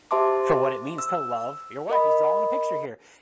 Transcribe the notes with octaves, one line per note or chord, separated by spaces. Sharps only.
G4 C5 E5 A5 C6 D6
E6
A#4 D#5 B5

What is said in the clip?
for what it means to love your wife? He's drawing a picture here